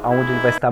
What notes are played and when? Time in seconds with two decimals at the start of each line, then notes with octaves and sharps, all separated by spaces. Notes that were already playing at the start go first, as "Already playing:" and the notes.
Already playing: G#2 E3 G#3 D#4
0.11 E4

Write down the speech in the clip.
aonde ele vai estar